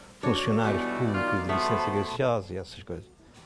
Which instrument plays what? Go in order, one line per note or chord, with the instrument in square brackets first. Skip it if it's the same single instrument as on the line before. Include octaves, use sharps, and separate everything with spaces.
[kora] D4 F#4 [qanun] C#5
[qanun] B2 [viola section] E3 G3 B3 [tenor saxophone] A3
[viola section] D#3 D5 [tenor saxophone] F4
[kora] A3 [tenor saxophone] B3 [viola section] C5 A5 B5 [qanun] E5